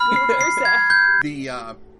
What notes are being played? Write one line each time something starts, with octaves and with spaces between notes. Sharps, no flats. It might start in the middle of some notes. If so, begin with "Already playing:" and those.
Already playing: B5 F6
C7
C7
G#6
G6